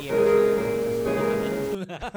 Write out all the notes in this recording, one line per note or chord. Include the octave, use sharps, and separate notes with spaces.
C#3 E3 G#3 A#4
G#4
A#4
A#2 A#3
C#3 E3 G#3 G#4
A#4